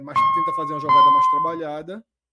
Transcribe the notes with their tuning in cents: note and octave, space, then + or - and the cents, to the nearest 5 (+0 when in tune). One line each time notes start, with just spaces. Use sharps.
C6 +45
C6 -25